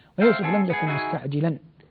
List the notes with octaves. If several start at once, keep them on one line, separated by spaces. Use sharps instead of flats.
C5 E5 F5 G5
D3 C4 G#4 A4
B3 G#4
D#4 E4 F#4 G#4 G#5